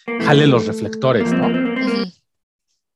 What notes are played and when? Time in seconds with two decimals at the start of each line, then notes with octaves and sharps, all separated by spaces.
0.08 A#3
0.19 F2 C3 E3 A3
1.20 G2 F3 A#3
1.32 C4
1.42 A#3
1.54 C4
1.65 A#3
1.76 C4
1.87 A#3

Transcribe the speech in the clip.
jale los reflectores, ¿no?